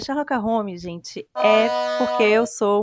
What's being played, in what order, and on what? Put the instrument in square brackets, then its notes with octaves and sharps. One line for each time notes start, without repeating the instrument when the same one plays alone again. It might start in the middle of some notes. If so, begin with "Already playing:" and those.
[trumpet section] B3 [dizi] D#5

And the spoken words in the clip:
Sherlock Holmes, gente, é porque eu sou